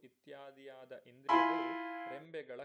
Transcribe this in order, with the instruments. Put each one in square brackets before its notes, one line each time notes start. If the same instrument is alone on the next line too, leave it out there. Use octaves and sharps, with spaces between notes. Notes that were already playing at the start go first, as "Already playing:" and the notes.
[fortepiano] E4 F4 G#5 B5 C6 E6